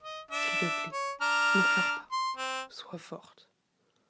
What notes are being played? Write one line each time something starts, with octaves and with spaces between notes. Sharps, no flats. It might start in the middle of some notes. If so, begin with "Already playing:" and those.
D#5
D4 E5
C#5
D4 A#5 F6
C6
C4